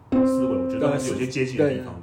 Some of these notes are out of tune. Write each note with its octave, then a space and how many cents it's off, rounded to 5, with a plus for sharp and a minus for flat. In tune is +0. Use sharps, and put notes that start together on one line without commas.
C4 +0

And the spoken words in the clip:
思维，我觉得还是有些接近的地方。